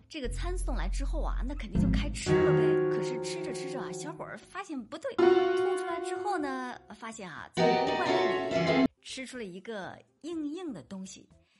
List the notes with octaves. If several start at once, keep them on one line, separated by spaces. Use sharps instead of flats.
F1
G#1 F3
D#3 F3 F#3
F4 F#4
B3 F#4 G4 A#4 D5 D#5
D#4 D5
C#4 F4 F#4 A4 C#5 E5
E3 C#4 F4 E5
B3 C4 F4 G#4 A4